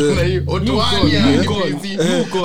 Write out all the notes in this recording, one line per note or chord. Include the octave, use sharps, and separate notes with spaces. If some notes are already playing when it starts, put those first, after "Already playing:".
Already playing: D4
E2 C#3
F#2 D3 D4
C#4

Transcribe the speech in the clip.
call, anani pc.